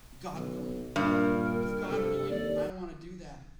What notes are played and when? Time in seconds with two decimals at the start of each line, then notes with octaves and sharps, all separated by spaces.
0.35 B1
0.96 G2 A#2 A#4
1.90 C3 A4
2.30 D#2 D5